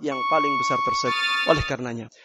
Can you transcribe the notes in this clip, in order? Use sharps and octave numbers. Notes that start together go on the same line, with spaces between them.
C#6
D#6 F6 A6